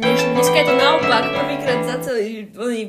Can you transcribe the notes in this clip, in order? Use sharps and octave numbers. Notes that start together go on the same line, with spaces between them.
E3 A3 C#4 G5
A5
E3 B3 D4
G5
F#5
E3 A3 C#4 E5
C#5
D5
D3 F#3 A3 C#4 E5
D5
E5
D3 G3 C#4
E3 G3 D4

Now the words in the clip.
Dneš, dneska je to naopak, prvýkrát za celý